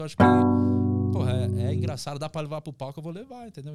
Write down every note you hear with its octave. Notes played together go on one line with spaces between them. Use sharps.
G2 B2